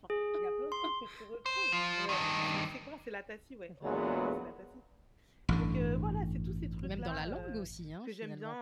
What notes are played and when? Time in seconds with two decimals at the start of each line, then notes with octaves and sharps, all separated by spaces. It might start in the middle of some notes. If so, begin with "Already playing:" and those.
0.10 G#4
0.72 C6
1.46 C5
1.72 F3
2.09 G2 D#3
3.83 E2 A#2 D3 F#3 G#3 B3
5.49 A1 G2 D3